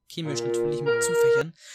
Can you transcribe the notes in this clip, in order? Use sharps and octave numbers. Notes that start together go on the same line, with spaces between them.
A#2
A#4